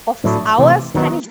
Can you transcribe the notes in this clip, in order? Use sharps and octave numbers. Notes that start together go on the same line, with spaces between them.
A2 F#3 A3 D4
C3 E3 A3 C4
D#3 F#3 B3 D#4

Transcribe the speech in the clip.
Office Hours kann ich